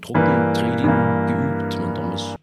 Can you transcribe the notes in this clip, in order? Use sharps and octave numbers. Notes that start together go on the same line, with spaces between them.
G2 E3 A#3 B4
G2 E3 A#3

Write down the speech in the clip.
Trockentrading geübt. Man, damals